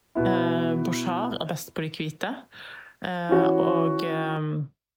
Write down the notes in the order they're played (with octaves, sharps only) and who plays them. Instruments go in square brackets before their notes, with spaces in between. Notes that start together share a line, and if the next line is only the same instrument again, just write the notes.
[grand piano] B2 B3 E4
E3 C#4 F#4